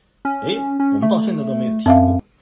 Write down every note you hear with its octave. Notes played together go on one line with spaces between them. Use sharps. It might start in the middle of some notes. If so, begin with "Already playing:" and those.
C#4
C#4
A3
F#2 C4 E5 F5